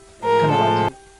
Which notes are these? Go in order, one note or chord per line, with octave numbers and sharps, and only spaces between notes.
A2 F3 G#3 A#4
A4